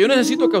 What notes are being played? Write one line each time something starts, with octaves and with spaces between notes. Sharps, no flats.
C#4
D#4
E4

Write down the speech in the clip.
yo necesito que a